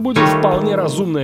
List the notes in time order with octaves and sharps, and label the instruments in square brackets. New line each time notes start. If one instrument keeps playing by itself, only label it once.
[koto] D#3 G3 A3 F4 A#4 C#5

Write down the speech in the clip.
будет вполне разумное